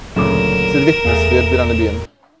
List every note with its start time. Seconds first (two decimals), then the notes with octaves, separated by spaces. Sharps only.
0.16 D2 A#2 C#3 F#3 A4 A#4 D6 E7
1.05 E2 A3 G#4 F5